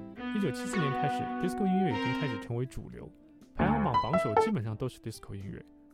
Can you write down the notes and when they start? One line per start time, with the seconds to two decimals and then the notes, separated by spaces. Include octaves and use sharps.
0.16 B3
0.73 F#4
1.90 C4 A#4
3.59 D2
3.94 B5
4.13 E5
4.37 A4